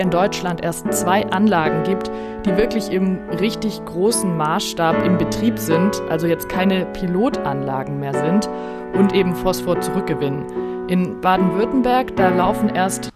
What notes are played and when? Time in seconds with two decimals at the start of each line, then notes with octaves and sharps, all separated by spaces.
0.04 E3 B3 F#4 A4
0.85 A2 G#3 D4 F#4 A4
1.65 A3 C#4 F#4 A4
2.47 G#3 D4 F#4
3.28 E3 A3 D4 A4
4.08 F#3 A3 E4
4.90 A2 G#3 D4 A4
5.70 F#3 C#4 G#4 B4
6.51 G#3 C#4 F#4 B4
7.32 G#3 C#4 F#4
8.13 F#3 B3 D4 F#4 A4
8.93 B2 F#3 B3 F#4
9.75 F#3 B3 F#4 A4
10.55 F#3 B3 F#4
11.36 F#3 A3 E4
12.17 B2 A3 C#4 F#4